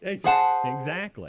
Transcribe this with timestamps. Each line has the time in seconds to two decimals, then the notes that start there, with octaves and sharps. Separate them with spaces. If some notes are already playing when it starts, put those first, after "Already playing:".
0.24 G#4 C5 F#5 A5